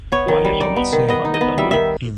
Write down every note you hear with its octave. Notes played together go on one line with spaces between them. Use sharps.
B3 C#5
D#3
G3
D#4 D5
B3
D#3
B3 D#5
D#4
D#5
B3
G3 E5
D#3 E5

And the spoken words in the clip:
cuáles son los problemas de salud que mm.